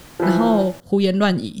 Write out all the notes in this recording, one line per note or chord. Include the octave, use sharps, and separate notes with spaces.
E3 F3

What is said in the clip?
然后胡言乱